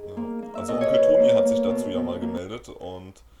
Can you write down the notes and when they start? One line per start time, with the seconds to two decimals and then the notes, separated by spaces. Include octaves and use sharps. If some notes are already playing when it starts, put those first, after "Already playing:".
Already playing: D#4 G#4
0.17 A#3
0.42 A#3
0.55 E5
0.68 B2 D#5
0.81 C#5
0.94 B2 B4
1.20 A#3
1.45 A#3
1.71 B2
1.95 B2
2.22 A#3